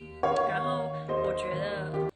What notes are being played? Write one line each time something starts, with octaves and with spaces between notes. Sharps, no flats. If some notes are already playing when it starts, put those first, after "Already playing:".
Already playing: D#2
D#3 C#5 F5
D#3
D#2 C5 D#5
D#3
D#3 G4